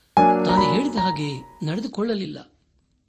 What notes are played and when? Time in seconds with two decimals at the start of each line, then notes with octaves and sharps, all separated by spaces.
0.17 F#3 A#3 D4 G#5
0.49 A#5
0.57 B5
0.97 A#5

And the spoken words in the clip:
ತಾನು ಹೇಳಿದ ಹಾಗೆ ನಡೆದುಕೊಳ್ಳಲಿಲ್ಲ.